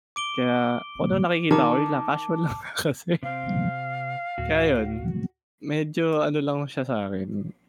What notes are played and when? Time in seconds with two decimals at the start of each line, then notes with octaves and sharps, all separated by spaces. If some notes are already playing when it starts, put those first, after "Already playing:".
0.16 D6 D7 G7
1.51 D#3 A5 D6
3.23 C3 C4 F5
4.38 D2 A2 F#4